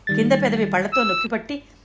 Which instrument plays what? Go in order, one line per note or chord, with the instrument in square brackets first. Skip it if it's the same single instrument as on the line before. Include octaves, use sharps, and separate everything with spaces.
[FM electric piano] D#3 G3 A6
[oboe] E6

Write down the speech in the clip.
కింద పెదవి పళ్ళతో నొక్కిపట్టి